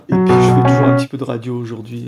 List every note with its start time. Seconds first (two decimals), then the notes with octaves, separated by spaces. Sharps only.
0.12 F#3
0.29 B2
0.48 B2
0.65 C#4
0.83 C#4